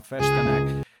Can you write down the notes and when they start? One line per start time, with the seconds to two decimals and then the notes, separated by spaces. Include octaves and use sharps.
0.20 C#2 G#4
0.45 C#2